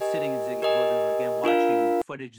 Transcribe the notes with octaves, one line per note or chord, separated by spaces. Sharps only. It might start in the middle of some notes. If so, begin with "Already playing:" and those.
Already playing: G4 A#4 D#5 G#5
G4 A#4 D#5 G#5
D4 F4 A#4 F5